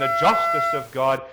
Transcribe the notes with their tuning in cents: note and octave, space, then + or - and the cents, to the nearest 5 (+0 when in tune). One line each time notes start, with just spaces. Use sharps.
E5 +40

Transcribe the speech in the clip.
the justice of God,